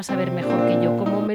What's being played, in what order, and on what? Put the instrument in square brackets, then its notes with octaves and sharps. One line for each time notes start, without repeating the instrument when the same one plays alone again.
[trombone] C3 [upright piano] C4
[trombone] A#2 [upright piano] D4
[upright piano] C4
D4
D#4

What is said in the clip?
a saber mejor que yo. Como me